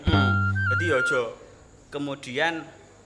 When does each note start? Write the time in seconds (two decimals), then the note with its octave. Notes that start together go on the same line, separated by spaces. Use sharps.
0.07 F2
0.12 G2 F6
0.55 G6
0.67 F6
0.79 G6
0.97 F6